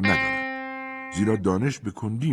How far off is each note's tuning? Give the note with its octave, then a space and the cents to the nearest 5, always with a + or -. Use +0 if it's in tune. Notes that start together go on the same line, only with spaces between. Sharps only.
C4 +15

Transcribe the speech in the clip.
ندارد زیرا دانش به کندی